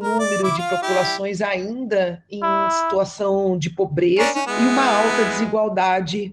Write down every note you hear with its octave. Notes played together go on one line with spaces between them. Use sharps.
A#4
D5
E4 D6
F4 F5
G3 E4 G4
E4
C#4 D4 A#4
C#4
G#3 B3 E4